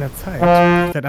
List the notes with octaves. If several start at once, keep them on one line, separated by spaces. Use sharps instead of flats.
F3